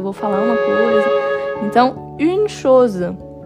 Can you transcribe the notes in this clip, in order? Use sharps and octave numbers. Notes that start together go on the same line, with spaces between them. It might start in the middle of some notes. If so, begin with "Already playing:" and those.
G#4 C#5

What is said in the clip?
vou falar uma coisa. Então, une chose,